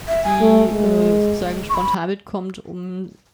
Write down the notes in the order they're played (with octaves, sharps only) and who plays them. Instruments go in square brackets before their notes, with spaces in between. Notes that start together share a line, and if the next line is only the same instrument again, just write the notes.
[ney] E5
G#5
[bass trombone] A3
G#3
[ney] C#6
B5